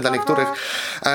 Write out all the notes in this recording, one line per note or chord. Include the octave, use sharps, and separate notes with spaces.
C4
G#4
C#4